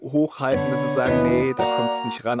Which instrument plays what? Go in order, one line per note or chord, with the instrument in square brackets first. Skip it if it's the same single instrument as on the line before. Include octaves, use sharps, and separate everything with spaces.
[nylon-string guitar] D3 B3 D4 [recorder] C#5 [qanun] B5
[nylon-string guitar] D#2 D3 D#5 [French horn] E3 [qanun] B3 B4
[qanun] A#3 F#4 [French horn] D5 [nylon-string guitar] F#5 [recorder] A#5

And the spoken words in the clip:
hochhalten, dass sie sagen, nee, da kommt es nicht ran.